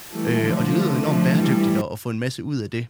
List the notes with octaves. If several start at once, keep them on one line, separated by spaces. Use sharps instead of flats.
E3 G3 A3
D3 F3
D3 A3
D3 F3
E3 G3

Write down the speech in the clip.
øh, og det lyder jo enormt bæredygtigt at, at få en masse ud af det,